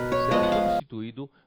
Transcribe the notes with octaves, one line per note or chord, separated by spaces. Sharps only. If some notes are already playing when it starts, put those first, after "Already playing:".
Already playing: B2 A#4 B4
C#5
F3 G#3 B3 D#5
F#5
F5